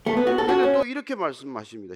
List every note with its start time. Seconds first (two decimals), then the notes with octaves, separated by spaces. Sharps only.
0.06 A3
0.17 B3
0.27 F#4
0.38 A4
0.49 F#4
0.63 C#4